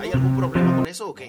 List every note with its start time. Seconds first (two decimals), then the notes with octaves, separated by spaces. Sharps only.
0.14 C3
0.55 C3 D#3 F3 C4